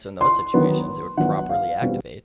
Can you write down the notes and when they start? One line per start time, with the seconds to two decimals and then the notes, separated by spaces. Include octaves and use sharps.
0.21 C6
0.54 D#3 F#3 B3
1.17 D#3 F#3 B3 F#5
1.49 F5
1.82 B2 G3 C4